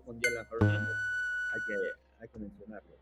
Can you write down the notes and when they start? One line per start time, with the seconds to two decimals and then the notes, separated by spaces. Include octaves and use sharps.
0.24 F#6 C7
0.61 G#2 F#6